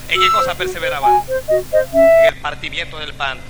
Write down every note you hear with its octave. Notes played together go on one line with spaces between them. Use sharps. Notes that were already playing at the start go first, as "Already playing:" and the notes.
F#4 E6
C5
F#4
C5
F#4 G#5
C5
F#4 D#5
C5 D#5
C#4 E5